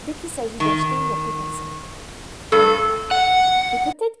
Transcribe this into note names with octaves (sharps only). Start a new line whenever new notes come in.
D#3
G2 A4
F#5